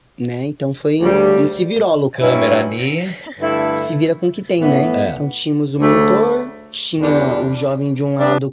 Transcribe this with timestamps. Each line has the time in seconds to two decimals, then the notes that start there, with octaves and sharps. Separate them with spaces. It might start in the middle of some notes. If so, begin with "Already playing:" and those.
1.00 D2 C#3 G3
2.19 G2 F#3 C#4 E4
3.39 G2 D3 A3 E4
4.59 A2 E3 B3
5.78 D2 C#3 F#3 A3
6.98 E2 D3 G3 D4
8.18 C#3 G3 B3 D4